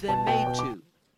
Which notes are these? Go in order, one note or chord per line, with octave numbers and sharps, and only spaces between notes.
B2 A5
B2 G5
B2
D6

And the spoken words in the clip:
they're made to.